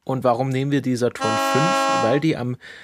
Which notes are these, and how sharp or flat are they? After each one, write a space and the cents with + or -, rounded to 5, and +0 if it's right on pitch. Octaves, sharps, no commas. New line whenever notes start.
C#4 -35 E4 -35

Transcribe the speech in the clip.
Und warum nehmen wir die Saturn 5? Weil die am